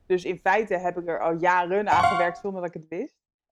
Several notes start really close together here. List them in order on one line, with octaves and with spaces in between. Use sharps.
F#5 C6 C#6 F5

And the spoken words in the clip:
Dus in feite heb ik er al jaren aan gewerkt zonder dat ik het wist.